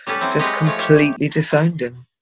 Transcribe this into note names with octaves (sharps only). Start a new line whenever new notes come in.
G3 C#4 G4 A4 B4
F#3 C4 E4
G#3 G4 B4 C#5 D#5
F3 A3 C#5
G4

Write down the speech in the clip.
just completely disowned him.